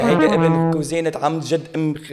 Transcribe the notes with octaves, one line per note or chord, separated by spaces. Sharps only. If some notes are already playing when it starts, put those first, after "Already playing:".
A#3
F3
D#4
G#3
E3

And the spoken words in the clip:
هيدي ابن كوزينة عم جد أم